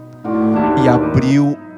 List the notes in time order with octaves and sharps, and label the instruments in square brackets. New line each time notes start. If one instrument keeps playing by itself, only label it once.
[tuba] A2 [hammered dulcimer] F4 F#4 D5
[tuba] D#2 [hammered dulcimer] A#3 D4
[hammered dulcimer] G4 B4